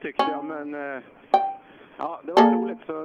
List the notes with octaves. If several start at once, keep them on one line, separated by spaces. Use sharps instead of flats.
C#4
G5
A#3 G#4 A4